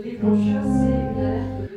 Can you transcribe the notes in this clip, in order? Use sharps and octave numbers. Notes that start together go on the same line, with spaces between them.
G#1 G#2 G#3
C#2 C#3 C4
G#1 G2